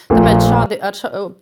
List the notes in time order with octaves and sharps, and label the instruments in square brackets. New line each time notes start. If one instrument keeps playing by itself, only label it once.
[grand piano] A#1 A#2 F3 A#3 [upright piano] A3